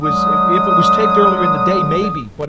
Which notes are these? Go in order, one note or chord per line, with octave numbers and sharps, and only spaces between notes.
D3 F#3 G#3 D#6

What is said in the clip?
was if it was taped earlier in the day, maybe, but